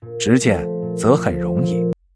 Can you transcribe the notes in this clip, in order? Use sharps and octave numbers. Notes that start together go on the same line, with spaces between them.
A#2
F3 A3
A#2
F3 A3
A#2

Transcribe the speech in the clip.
直谏则很容易。